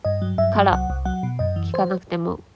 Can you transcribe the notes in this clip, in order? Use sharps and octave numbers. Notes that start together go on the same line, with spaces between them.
G2 D#5
F#3
G2 E5
F#3
C2 F#5
C2
F#3 F#5
B2
F#2 D#5
E3
C5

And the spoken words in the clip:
から聞かなくても